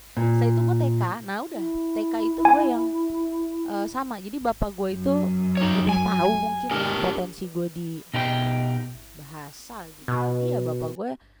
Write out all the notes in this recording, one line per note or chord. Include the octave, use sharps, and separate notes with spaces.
A#2
E4
G#5
F#2
D#4 C#5
G#5
D4 G4 A#4
B2 D#4 G4 B4 G5
B2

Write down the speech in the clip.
setelah itu gue TK nah udah. TK itu gue yang uh, sama. Jadi bapak gue itu udah tahu mungkin ya potensi gue di bahasa gitu. Jadi ya bapak gue